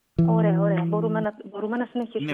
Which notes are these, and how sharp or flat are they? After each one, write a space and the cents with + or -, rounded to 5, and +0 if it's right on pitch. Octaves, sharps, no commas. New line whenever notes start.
E3 +20